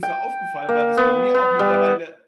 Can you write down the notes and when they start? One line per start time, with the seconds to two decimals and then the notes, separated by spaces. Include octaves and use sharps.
0.03 G5
0.69 A#3
0.97 B3
1.34 B3
1.59 G3